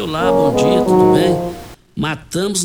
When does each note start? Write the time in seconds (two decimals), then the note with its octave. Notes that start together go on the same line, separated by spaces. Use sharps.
0.20 F2 C#3 A#3 C#4
0.52 G#3 B3
0.85 G#2 D#3 F#3
1.17 F3